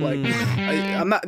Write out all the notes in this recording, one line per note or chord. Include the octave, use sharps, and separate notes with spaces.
A#3
B1
G3